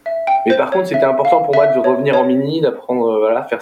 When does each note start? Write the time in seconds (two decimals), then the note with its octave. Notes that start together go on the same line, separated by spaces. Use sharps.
0.06 E5
0.27 G5
0.50 C5
0.72 C#5
0.94 E5
1.25 F5
1.53 E5
1.84 C#5
2.13 C#5